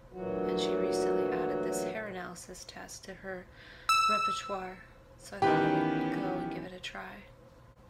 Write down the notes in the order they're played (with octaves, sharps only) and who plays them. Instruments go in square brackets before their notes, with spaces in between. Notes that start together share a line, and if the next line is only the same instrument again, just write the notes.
[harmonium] D2 A#2 E3 F#3 F#4
[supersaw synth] E6
[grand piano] D#3 G4 [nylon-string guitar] E3 B4 [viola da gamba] B3 C#4 E4 [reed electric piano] G5